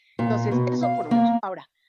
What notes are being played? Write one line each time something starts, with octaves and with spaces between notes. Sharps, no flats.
A#2
B2
F5
A#3